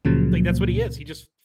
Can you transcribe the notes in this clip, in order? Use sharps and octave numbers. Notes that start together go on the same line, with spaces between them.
C#2 A#2 C#3 F3 F#3